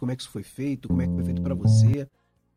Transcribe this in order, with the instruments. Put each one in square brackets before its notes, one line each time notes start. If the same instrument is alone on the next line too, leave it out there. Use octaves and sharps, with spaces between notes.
[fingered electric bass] F2
[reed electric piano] A2